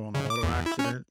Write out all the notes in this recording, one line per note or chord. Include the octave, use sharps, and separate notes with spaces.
C#3
D6
E2
E4
C#4